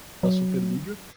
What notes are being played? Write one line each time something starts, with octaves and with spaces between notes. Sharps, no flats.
F#3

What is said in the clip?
da Superliga,